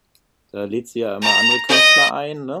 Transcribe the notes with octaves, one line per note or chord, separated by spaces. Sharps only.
A#5
D#5